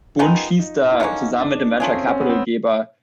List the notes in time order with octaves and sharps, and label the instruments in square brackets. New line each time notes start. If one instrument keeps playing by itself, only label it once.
[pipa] D#3 G#3 B3 D#4 [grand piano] F4
[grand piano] D#4
E4
[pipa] D3 F#3 A#3 C#4 [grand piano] D#4
[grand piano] D4
[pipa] A3 D4 F4 G#4 [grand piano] C#4
[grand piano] C4
C#4
B3
C4